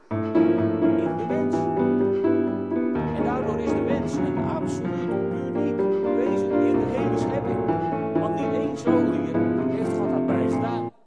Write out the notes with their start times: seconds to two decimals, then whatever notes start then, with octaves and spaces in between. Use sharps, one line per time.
0.11 A2
0.35 F3 A#3 C#4 E4
0.58 A2
0.82 F3 A#3 C#4 E4
1.06 E3
1.30 G3 B3
1.53 E3
1.77 G3 B3
2.01 G3
2.24 B3 E4
2.47 G3
2.71 B3 E4
2.95 D#2
3.18 D#3 G#3 C#4
3.42 D#2
3.66 D#3 G#3 C#4
3.90 E2
4.13 C#3 F#3
4.37 E2
4.61 C#3 F#3
4.85 F3
5.08 A#3 D4 G4
5.31 F3
5.55 A#3 D4 G4
5.79 G3
6.03 A#3 D4 F4
6.26 G3
6.50 A#3 D4 F4
6.74 C2
6.97 A#2 F#3 A3
7.21 C2
7.44 A#2 F#3 A3
7.68 E3
7.92 A3 C#4
8.15 E3
8.40 A3 C#4
8.63 C#3
8.87 F3 G#3 B3 E4
9.10 C#3
9.34 F3 G#3 B3 E4
9.58 C3
9.81 F3 A3 C4
10.05 C3
10.29 F3 A3 C4
10.52 A#2